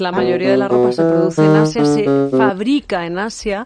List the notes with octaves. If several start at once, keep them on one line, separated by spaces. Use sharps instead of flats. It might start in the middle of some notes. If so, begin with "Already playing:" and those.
B2
C3
B2
E3
D#3
D3
C#3
C3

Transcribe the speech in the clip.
La Ah. mayoría de la ropa se produce en Asia, se fabrica en Asia.